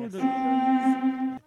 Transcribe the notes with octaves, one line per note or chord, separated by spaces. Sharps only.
C4